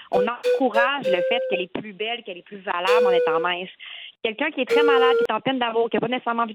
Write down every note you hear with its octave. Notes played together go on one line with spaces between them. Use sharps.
B4
B4
C#5
C5
B4
A#4